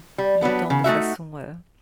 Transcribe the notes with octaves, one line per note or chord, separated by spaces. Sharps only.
G3
F#3 G3 B3 D4
C#3
A3 D#4 F#4 E5